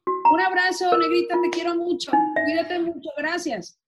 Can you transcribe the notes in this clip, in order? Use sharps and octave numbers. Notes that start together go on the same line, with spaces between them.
F#4
A#5
A#4
F4
D#4
E5